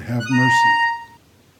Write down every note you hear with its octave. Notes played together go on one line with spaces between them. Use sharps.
F#6
D#6
A#5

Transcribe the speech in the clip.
have mercy.